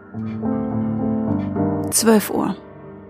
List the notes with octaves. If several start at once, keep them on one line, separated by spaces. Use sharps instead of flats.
A2
A3 C4
A2
A3 C4
G1
G2 D#3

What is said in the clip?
Zwölf Uhr.